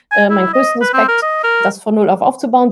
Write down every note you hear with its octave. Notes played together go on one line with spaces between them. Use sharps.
G#5
E4
D#5
B4
C4
A#4
D#5
A#4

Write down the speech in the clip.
Äh, meinen größten Respekt, das von 0 auf aufzubauen.